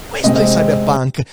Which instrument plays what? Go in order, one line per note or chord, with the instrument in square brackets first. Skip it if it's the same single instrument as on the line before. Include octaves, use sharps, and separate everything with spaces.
[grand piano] C3 G#3 C4 D#5